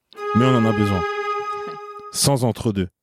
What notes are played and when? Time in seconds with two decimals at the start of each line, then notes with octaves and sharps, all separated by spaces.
0.17 G#4 D#6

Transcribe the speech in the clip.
mais on en a besoin. Ouais. sans entre-deux.